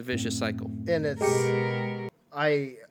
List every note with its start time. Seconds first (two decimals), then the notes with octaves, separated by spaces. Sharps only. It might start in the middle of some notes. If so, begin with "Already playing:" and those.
0.12 F#2 A2 C4
1.21 B2 G#3 G4 A#4 C#7